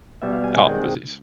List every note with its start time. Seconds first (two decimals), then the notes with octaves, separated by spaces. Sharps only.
0.22 B2 G3 B3 E5
0.33 F5
0.44 G#5
0.62 F#5
0.66 D#3 G#3 C4 G5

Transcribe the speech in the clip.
Ja, precis.